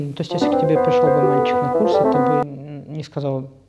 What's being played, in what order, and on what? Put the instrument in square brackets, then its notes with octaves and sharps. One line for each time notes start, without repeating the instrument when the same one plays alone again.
[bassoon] F3
[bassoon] B3 [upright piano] D4
[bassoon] C4 [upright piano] B4
[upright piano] C5
[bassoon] B3 [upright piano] C5
[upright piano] B4
C5
G4
A4
B4
B4
[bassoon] E3
[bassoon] F3 [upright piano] B4
[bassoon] G3 [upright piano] A4
[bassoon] A3 [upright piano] C4
[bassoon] B3 [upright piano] C4